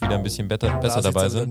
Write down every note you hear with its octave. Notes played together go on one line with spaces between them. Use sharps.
A#1 F#2 A#3
E2 C3